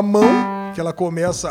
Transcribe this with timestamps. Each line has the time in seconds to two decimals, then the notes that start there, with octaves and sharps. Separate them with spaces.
0.22 G3 B3